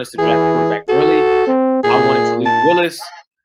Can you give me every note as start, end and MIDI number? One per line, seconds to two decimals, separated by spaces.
0.19 0.73 52
0.19 0.76 68
0.89 1.42 66
0.89 1.53 69
1.47 1.79 60
1.84 2.75 46
1.84 2.35 68
2.46 2.81 81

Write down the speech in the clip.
us to draft a quarterback early. I wanted Malik Willis.